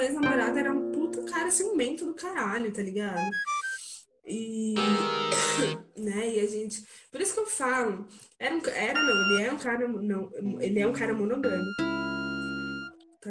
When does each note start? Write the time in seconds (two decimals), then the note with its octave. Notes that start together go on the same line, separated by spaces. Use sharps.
0.23 A#2 C4 G5
3.16 G#5
3.32 G#6
3.46 D6
3.63 G6
4.77 D#3 G3 G#3 B3 A#4 E6
8.95 F6
10.45 B2
10.78 C#3
11.43 G2 F6
11.79 C#2 E4